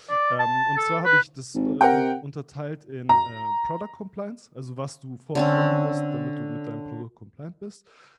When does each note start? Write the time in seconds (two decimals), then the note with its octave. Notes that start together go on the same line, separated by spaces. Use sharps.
0.10 D5
0.39 A5
0.77 A4
1.05 B4
1.55 G#1
1.81 C3 A#4 F#5 G5
3.09 A#5
5.35 D3 C4 C#4